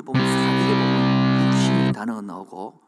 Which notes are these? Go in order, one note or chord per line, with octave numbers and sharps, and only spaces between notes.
C3 G3